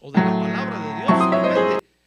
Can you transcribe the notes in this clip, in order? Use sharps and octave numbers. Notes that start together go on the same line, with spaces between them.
A2 F#3 A3
F#3 C4 E4 A5 C#6
C6 D#6
C#5 E5
C5 D#5
G#4 C5